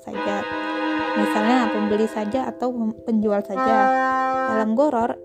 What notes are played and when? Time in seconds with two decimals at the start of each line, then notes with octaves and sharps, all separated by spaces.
0.14 D#4 B4 C5 G#5 A#5
3.55 C4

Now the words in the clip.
saja. Misalnya pembeli saja atau penjual saja. Dalam goror,